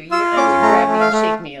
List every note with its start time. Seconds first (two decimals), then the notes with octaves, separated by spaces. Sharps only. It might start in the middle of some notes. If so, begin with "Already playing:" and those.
0.11 F4 E6
0.37 C#4 D6
0.62 A3 A#5
0.88 A3
1.01 F5
1.12 A3